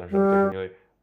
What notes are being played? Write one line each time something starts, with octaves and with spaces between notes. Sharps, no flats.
G3